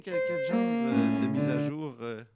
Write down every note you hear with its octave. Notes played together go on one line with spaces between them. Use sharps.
C5
A#3
A2 C#4
D3